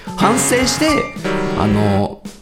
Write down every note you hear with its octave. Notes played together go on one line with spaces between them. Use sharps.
G1 F#2 C#3
D6 C7
D#3 F#3 G3